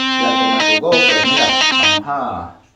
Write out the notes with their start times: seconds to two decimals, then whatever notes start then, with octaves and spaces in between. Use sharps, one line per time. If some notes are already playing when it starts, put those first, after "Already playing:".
Already playing: C4
0.60 D#4
0.92 B3
1.09 D#4
1.24 C4
1.37 D#4
1.49 C4
1.61 D#4
1.72 C4
1.83 D#4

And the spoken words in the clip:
ya el tema to go, pues mira, vamos a,